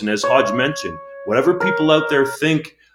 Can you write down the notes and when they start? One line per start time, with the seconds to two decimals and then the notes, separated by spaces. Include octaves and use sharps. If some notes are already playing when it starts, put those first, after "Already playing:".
0.23 C#5
1.60 A#4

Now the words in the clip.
And as Hodge mentioned, whatever people out there think